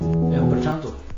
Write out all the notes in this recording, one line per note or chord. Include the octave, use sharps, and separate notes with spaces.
E2 G#4
B3
B2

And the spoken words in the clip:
やっぱりちゃんと